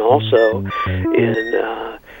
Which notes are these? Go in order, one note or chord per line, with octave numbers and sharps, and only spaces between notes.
A2
A6
G2
D6
F#2
E4
A#2
A#6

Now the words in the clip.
also in uh,